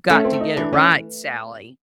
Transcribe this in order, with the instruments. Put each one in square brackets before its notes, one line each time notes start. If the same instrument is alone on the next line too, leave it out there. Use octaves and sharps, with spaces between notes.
[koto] A3 [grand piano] C#4
[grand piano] C4
[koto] A3
[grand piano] D#4
[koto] E3 [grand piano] D4
[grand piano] C#4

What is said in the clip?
got to get it right, Sally,